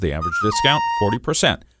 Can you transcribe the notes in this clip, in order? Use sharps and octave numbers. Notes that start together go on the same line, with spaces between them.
D#6
F6
D#6
A#5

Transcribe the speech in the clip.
The average discount, 40%.